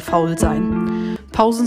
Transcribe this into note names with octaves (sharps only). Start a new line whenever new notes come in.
E4
A3
F3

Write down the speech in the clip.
faul sein. Pausen